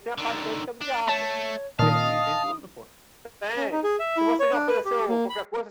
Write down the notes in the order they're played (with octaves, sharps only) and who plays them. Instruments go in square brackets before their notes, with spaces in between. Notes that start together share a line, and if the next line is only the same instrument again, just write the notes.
[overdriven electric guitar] D3 D#3
D4
[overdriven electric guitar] A3 [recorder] C#5 [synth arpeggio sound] A5 E7
[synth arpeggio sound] A#2 D#3 [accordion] D#5 A5 [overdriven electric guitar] F5 [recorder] D#6
[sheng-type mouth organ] C#4
D#4
G#4
E5
E4
C#5
D4
B4
G4
A#3
B5